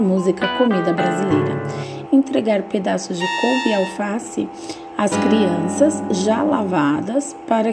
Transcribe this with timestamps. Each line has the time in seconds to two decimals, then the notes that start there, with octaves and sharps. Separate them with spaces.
0.17 C6
0.42 B3 E4 B4
0.71 G#3 G4
0.98 D3 A3 D4 G5 D#6
1.30 G#2 C#3 F#4 C#6 D6
3.20 A5 A#5
5.12 G2 F#3 G#3 C#4 B4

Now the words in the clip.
música Comida Brasileira entregar pedaços de couve e alface às crianças já lavadas para